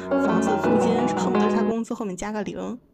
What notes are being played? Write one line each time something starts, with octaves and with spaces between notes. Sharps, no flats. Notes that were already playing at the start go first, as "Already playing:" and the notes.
Already playing: F#2
C#4
G#3
A3
D#3
B1 B2 E3 G#3 B3
F#3
E3
F#3
G#3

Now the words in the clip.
房子的租金恨不得是他工资后面加个零。